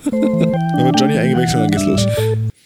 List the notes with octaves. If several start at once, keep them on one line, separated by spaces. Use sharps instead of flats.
A3 C5
E3
E3 G5
D4
A3 G5
E3
E3 F#5
D4
F#5
G3 E5
A2 D5
A2 A4